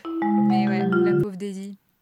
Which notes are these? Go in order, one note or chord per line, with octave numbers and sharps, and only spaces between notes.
E4
G#3
C3
F#5
G4
F#3
F4
D3